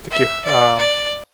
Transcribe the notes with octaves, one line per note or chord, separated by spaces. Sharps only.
E5
D5
D5